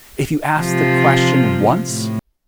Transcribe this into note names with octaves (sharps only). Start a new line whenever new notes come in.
C3 F3
A2